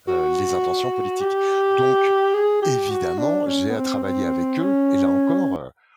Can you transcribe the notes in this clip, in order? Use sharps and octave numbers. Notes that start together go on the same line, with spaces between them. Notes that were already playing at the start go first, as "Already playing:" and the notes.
F#4
G4
G#4
G4
F#4
D4
C#4
B3
C4
C4
C#4